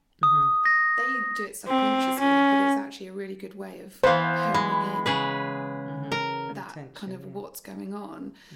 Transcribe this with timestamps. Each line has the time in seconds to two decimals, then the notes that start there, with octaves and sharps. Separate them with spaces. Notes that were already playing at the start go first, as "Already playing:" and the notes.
0.23 D#6
0.65 A#6
1.68 C4
2.19 C#4
4.03 E3 B3 C5 F5
4.54 G#3 B5
5.06 C#3 G#4 B4
6.12 A#4